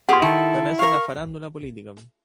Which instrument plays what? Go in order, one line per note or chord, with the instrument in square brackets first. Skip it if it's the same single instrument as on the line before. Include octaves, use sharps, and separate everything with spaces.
[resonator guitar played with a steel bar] B3 G4 G#4 [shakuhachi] F4 [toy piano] F#5 C6
[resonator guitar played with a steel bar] D#3 [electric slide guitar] E4 [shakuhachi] A4
[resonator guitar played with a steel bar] A#4 F5 [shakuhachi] C#6